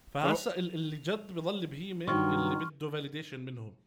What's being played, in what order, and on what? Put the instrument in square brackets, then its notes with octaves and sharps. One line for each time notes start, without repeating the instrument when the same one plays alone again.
[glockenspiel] F7
[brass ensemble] G2 [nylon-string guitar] D#3 F#3 [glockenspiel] C6 C#6 F6